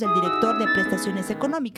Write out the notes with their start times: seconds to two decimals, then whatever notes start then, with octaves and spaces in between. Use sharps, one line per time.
0.04 E4 G#4 D#6
0.24 D#4 F#4 E6
0.45 C#4 E4 E6
0.65 B3 D#4 A6
0.85 G#3 B3
1.27 D#3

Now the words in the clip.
del director de prestaciones económicas